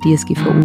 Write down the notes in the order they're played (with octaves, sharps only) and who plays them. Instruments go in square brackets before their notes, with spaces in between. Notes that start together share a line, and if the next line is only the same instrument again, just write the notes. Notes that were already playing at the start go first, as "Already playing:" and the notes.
Already playing: [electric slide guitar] F#2 B3 A#5
D#3 G#3 D#4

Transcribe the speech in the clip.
DSGVO